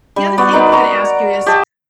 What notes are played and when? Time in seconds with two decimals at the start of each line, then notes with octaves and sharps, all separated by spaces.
0.16 G3
0.38 B3 F#4 D5
0.52 B3 D#4 A#4 D5
0.72 F#4 D5 A#5
1.46 G4 D5 D#5 A5